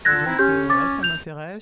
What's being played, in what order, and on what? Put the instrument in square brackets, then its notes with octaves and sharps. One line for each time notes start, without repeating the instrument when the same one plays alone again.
[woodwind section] D3 F4 A4 [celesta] F#6 G#6 A#6
[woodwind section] C4 D#4 E4
[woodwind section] C#4 [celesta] G4 G6
[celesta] D6 A6
G6 F7